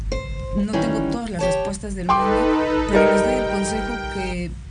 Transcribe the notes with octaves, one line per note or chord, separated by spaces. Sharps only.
C5
D#3 E3 G3 C#4
G4 C#5 A5
D#4 A4 B4 G5 C6 D6
G3 D#4 A#4 G5